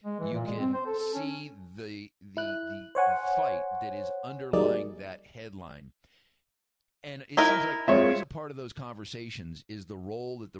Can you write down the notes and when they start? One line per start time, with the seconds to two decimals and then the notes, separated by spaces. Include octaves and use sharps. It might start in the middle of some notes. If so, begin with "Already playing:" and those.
0.04 G#3
0.20 E3
0.33 A#2
0.46 G#3
0.59 C4
0.74 C5
0.86 A4
1.00 A4
1.14 C#4
2.37 E4 F#6
2.95 C5 C#5 F#5 G#5
4.53 F#3 G3 A#3 D#4 G#4 D5
7.37 D#4 E4 A#4
7.88 G#3 C4 F4 C#5 E5